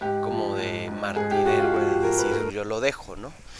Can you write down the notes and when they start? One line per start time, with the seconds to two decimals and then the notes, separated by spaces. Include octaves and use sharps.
0.01 G#2 G4
0.30 F3
0.59 G#2
0.88 G#2
1.16 G#2 G#4
1.31 G4
1.45 G#2 F#4
1.60 F4
1.74 F3 F#4
1.88 G4
2.03 F3 A#4
2.18 B4
2.31 A3 A#4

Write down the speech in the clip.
como de mártir héroe, de decir yo lo dejo, ¿no?